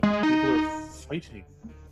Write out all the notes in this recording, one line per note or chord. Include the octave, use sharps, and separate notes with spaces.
G#3
G#3
D#4